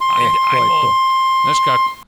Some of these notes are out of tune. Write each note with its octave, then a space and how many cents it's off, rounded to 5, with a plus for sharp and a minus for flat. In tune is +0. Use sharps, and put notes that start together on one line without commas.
C6 +15